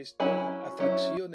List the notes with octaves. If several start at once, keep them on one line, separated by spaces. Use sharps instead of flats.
F#3 C#4 E4 G#5 B5
F#3 C#4 E4